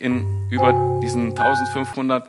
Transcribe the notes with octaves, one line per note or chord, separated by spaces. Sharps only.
G2
C3 F#4 C5 G5 G#5
G#5 F#6 G6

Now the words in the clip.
in über diesen 1500